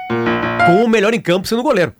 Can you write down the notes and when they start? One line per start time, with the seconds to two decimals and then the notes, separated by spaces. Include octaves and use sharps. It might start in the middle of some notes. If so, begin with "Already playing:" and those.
Already playing: F#5
0.10 A#2
0.26 A#1
0.42 A#1
0.60 F5